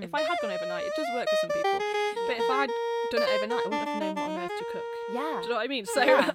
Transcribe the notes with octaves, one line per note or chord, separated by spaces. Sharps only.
D#5
F5
D5
D#5
D5
D#5
F5
D#5
D5
G4
G#4
G#4
A#4
A#4
G#4
A#4
D5
C5
A#4
D4
D4
D#4
D4
D#4
F4
G#4
A#4
A#4
G#4